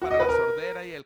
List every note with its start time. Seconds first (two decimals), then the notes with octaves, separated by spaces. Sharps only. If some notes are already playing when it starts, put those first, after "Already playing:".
0.02 F#4
0.11 D#5
0.20 B4
0.29 A#4